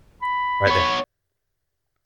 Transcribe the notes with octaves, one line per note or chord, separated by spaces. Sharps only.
B5
B3 C#5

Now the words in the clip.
Right there.